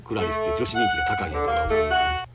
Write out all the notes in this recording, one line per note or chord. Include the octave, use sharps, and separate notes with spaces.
A3
F#5
D3
A#3
A3
F#4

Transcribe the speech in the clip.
クラリスって女子人気が高いんやと俺は思うね